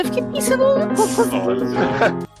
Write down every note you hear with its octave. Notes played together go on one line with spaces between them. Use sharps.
B2 G#3
B2
B2 G#3
B2 B3
B2 G#3
B2 G#3
B2 C4
B2
B2
B2
B2
B2
C3 G#4
C3
F3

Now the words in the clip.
Eu fiquei pensando, Olha.